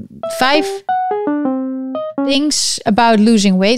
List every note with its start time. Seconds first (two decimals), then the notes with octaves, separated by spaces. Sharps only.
0.23 E5
0.54 G4
0.89 F#5
1.11 G#4
1.27 D4
1.45 C4
1.95 D#5
2.18 C#4